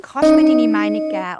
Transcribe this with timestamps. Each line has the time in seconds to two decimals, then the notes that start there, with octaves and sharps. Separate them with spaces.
0.22 C#4 D#4 D#5